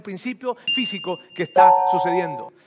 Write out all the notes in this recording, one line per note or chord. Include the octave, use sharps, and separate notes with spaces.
F7
C#5 F#5 A5 A#5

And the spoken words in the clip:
principio físico que está sucediendo.